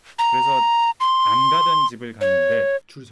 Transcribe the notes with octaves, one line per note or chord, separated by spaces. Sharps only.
A#5
C6
C#5